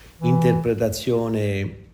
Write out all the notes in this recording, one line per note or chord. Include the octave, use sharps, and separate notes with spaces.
E3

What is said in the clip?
interpretazione